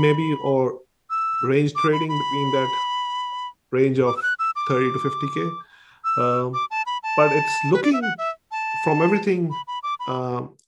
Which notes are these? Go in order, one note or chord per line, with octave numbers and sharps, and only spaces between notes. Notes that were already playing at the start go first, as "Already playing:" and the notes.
Already playing: B5
E6
D6
B5
B5
D6
E6
F#6
E6
D6
E6
D6
A5
B5
A5
B4
D5
E5
F#5
E5
A5
B5
B5
D6
B5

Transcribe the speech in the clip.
maybe, or range trading between that range of 30 to 50K. Um, but it's looking from everything, um,